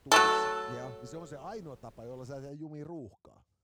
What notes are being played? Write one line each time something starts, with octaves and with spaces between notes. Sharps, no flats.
F#3 A3 A4